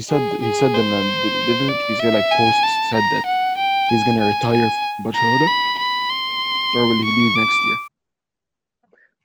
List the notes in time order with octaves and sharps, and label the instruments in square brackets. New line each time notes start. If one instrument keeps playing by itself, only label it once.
[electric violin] G#4
G#4
C5
D5
E5
G#5
A5
A#5
F#5
G5
G#5
G#5
G#5
A#5
B5
B5
C6
C#6
D6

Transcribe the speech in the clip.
said he said that uh, didn't he say like posts said that he's gonna retire from Barcelona or will he leave next year